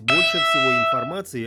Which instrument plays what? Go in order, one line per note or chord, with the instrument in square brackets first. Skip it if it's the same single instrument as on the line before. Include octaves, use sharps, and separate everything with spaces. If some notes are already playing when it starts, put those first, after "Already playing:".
[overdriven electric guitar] E5